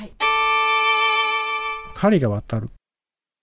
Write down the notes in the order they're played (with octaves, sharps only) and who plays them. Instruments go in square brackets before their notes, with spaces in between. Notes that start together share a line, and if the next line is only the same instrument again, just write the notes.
[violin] A4 D6